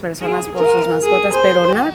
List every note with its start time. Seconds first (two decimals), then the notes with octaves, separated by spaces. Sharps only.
0.21 G#4
0.55 A#4
1.03 G#4
1.33 C5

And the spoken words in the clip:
personas por sus mascotas, pero nada